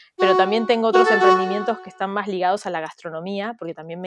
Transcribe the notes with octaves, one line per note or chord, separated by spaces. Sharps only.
F#4
F#4
A4
F#4